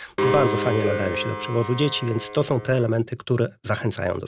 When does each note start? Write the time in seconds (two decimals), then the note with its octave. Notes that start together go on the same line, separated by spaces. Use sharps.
0.18 G#2 G4 B5
0.84 A4 C5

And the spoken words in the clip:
Bardzo fajnie nadają się do przewozu dzieci, więc to są te elementy, które zachęcają do